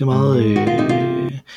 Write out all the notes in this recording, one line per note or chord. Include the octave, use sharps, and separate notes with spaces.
G#2
G#3
D#3 F#4
F4
C3 D#4
F4
C3